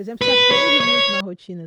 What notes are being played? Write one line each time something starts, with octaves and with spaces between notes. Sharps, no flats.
B4
C#5
C#5